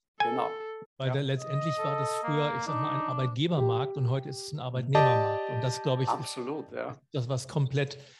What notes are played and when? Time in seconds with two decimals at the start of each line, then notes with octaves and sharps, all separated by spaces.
0.20 A4 G#5
1.38 D#5
1.78 A4
2.23 A#3
2.67 D4 D#4
3.58 G4
4.95 G4 D5 D#5 A5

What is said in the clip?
Genau. Weil ja. letztendlich war das früher, ich sag mal, ein Arbeitgebermarkt und heute ist es ein Arbeitnehmermarkt. Und das, glaube ich, Absolut, ist ja. das, was komplett